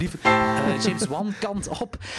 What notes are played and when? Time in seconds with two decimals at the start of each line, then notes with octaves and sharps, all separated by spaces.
0.25 A2 G4 C5 A5 E6 C7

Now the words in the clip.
liever eh, James Wan kant op.